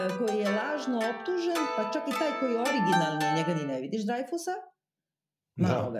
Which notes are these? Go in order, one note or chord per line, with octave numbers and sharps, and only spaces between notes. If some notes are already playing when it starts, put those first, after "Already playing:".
Already playing: B3 G4
B4
G5
A3 D4 G4 B4
A3 D4 G4
B3 E4 A4 B4
B3 E4 A4
D4 A4 D5
G5
D4 A4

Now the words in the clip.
koji je lažno optužen, pa čak i taj koji je originalni, njega ni ne vidiš Dreyfusa, malo da.